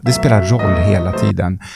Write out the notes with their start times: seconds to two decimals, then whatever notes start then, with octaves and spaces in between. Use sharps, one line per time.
0.06 B2 F#3 A3 E5
0.59 B2 F#3 A3 D#5
1.13 B2 F#3 A3 C5